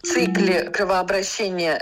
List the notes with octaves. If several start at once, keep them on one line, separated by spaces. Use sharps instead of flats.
F4
E4
F#3
G#3
F4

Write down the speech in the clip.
цикле кровообращения